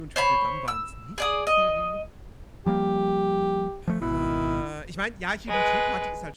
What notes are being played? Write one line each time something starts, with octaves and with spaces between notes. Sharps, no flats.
C5 C#5 B5
E6
G#4 D5 D#6
D#5
F3 G3 A#3 G4
F3 A3
G#1 B2 E4
G#3 B4